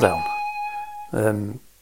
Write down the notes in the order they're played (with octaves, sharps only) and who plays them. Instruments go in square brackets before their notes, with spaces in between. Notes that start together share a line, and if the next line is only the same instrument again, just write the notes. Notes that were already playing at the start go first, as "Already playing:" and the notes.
[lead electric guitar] G#5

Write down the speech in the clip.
down um,